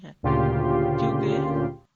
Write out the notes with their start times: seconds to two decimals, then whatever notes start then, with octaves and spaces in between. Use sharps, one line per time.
0.23 D2 A#2 C#3 F4 G4 C6